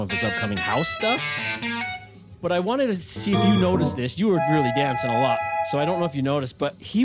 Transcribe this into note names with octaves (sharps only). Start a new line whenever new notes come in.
A#3
F#4
E5
G#4
D3
A2
A#3
F#5
A2
A2 G#3 F4 A#4 D6 G#6
F#2
D3 B3
E5 G#5